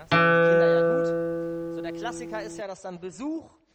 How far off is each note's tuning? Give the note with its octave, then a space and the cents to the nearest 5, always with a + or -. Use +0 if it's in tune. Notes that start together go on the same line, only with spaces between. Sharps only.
E3 +30